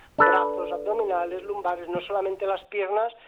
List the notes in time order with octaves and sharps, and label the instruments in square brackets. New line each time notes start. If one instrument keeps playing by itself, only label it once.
[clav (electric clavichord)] D4 A4 B4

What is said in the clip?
brazos, abdominales, lumbares, no solamente las piernas.